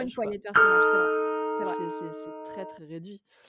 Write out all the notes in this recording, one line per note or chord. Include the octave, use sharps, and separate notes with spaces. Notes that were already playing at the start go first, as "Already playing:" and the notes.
D#4 A4 D#6 F6 G6